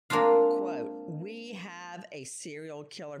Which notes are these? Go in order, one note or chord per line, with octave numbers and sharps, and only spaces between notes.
G#3 A#3 C4 D4 F4 F5